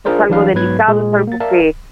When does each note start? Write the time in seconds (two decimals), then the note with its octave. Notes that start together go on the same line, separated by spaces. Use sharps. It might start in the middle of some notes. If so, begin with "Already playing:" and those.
0.05 D4 F4 G#4 A#4 C5 D5
0.30 E3 F#3 D4 B4 F5
0.54 G#2 F#3 B3 B4 G#6
0.88 A#2 G#3 G#4
1.27 A#3 A6
1.40 A#4 D5 E5 F5 A5